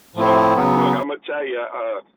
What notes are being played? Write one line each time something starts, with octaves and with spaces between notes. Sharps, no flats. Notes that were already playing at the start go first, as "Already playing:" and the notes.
A2 F3 A3 C4 E4
C#3 F#3 B3